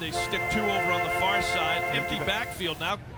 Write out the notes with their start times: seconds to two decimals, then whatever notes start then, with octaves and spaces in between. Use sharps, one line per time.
0.14 F4 A4 C5 F5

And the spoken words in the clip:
They stick two over on the far side. Empty, Empty backfield now.